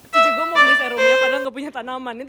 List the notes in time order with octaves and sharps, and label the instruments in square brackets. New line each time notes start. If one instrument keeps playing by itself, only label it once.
[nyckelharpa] E5
D5
C5